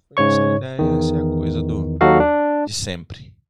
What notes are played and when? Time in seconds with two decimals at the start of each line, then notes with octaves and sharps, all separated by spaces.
0.17 G#2 C#3 C#5 C#6
0.79 E2 D#3
2.01 D#2 F#3 D#4 F#4 A4 F5
2.20 D4